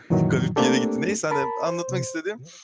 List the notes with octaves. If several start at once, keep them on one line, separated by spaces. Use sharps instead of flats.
F#2 A#2 D#3 E3 F#3
A3 A#3 C4 D4 G4 A4
A#4 A5 B5
C5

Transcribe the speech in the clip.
garip bir yere gitti. Neyse hani anlatmak istediğim